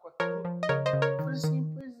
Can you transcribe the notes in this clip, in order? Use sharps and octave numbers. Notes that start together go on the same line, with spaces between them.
F3 A#4 C#5
F3
D#5
C#3 A#4 C#5
C5 D#5
C#3
A#4 C#5
D#3
D#3